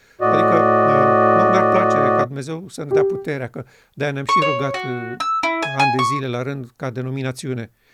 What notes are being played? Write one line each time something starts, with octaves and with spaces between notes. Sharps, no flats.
A2 F#4 D5 D#5
G4
C#6
C#5
F#4
E6
E4
G#5
G#5
C#6